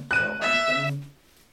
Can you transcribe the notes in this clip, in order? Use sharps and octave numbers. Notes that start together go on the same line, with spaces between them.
F#6 D#7
E5